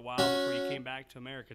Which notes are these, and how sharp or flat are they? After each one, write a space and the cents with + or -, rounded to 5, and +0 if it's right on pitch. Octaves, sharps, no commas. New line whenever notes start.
C#4 +0 F#4 -20